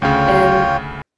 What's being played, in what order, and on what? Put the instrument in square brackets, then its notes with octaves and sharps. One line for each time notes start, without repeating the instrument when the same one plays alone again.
[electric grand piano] D2 C#3 [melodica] F4 C#5 G5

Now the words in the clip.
En